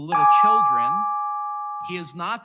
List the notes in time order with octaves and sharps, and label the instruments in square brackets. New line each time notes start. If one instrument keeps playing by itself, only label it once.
[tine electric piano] G#5 D6